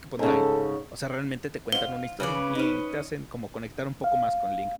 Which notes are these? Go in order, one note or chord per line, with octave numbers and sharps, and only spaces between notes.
G#2 C#3 A4
F4 C5 D#5 F#5 G7
C#3 C#4 B4 D5
C#4 D#4 C5 D#5
F5